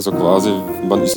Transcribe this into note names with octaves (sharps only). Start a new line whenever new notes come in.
C3 F#3 A#3 D#4
F4
C5